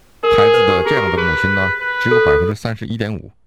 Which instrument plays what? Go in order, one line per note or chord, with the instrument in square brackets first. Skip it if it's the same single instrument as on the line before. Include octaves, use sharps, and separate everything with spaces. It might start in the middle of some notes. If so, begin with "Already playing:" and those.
[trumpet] G#4 [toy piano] A#4
[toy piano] A#4
B4
G4
[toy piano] G#4 [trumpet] A#4
[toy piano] G4
G4
[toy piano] G#4 [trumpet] B4
[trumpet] B4
[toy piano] A4
A4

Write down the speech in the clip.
孩子的这样的母亲呢，只有百分之三十一点五。